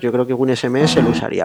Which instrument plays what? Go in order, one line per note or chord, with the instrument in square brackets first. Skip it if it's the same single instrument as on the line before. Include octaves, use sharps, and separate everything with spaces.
[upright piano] A1 E2
[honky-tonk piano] D#2 E3 B3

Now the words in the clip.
Yo creo que WinSMS lo usaría.